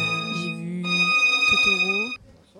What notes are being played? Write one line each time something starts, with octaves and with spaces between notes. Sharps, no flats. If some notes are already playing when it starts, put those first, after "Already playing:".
Already playing: A2 E3 D#6
D#6